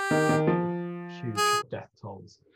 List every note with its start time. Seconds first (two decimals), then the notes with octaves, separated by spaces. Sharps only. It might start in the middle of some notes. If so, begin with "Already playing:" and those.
Already playing: G4
0.11 D#3
0.29 D#3
0.47 F3
1.37 G#4